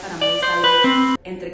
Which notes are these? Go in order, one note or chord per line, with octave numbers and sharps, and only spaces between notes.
D5
C5
B4
C4